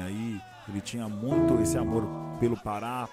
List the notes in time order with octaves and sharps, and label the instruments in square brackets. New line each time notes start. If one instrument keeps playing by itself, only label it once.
[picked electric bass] E2 C#3 [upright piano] E4
[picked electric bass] D#2